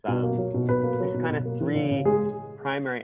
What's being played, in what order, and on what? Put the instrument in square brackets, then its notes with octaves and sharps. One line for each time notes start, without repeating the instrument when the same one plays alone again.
[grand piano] B2
A#3
F#3
B2
B2 B4
A#3
F#3
B2
B2
A#3
E3
C#3
C#3
G#3 G#4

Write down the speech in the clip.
um, there's kind of three primary